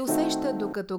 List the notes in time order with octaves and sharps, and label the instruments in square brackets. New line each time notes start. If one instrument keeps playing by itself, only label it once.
[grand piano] D#3 A3 C4 D#4 F#4